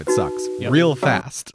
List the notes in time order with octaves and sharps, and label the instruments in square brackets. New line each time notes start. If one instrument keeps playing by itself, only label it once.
[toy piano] D#4 F#4 B4
[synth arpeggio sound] C3
[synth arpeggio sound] F#3 C4 E5 [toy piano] G#4